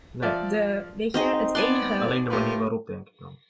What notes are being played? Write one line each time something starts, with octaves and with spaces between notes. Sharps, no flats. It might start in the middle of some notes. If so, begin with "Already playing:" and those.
F3 D5 E5
C4 D#4 F#4 G#4 D#5
B3 D5 G#5 A5 C6 F#6
A2 F4 G4 B4